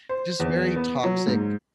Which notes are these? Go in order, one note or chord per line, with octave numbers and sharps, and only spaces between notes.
C5
E2
B3
F#3
G#2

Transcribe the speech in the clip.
just very toxic